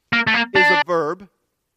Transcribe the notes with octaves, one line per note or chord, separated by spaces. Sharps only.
A#3
A3
A#3
D4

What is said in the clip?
is a verb,